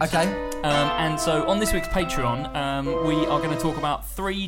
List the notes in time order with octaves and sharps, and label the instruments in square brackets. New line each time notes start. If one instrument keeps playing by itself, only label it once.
[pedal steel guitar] D4 D#4 [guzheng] B4
[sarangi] B3 [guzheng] F4 G4 A4 [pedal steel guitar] E5 C6
[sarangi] E4
[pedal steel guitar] E5
[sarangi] C4 [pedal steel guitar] E5
[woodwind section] F3 C6 [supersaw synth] D#4 D#5 [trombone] E4 [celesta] B4